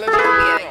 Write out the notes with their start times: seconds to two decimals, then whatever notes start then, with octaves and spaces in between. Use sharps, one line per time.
0.07 A4
0.13 G#4
0.19 B4
0.24 E4